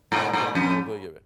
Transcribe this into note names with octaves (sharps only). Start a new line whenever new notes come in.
G#2
G#2
F2